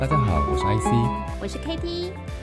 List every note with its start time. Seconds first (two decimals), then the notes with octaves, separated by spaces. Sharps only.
0.11 G#3 C#6
0.36 C#6
0.48 F#4
0.61 B5
0.85 G#3 G#5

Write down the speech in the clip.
大家好，我是 IC，我是 KT，